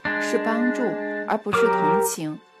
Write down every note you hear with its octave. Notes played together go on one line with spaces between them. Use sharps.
G#3 D4
F#3 G4 A#4 D6 F6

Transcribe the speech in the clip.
是帮助而不是同情。